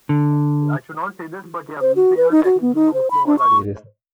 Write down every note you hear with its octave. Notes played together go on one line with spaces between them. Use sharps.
D3
C5
F#4
B4
D#4
F#4
B3
D#4
C5
B5
D4
C#6